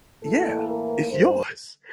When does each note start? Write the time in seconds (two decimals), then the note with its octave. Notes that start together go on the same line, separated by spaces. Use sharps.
0.23 A2 E3 A#3 A4
0.67 A#4
1.11 G2 C5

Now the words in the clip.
yeah, it's yours.